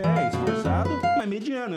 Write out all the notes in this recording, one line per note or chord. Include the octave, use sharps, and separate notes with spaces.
E3
F5
B2
A3
F2
B4
F5